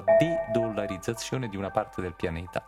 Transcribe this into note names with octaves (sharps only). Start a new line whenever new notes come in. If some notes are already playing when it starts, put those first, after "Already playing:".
E5 G#5